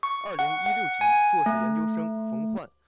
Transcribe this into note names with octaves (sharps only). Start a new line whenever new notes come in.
C#6
F#5
F#5
G#5
A3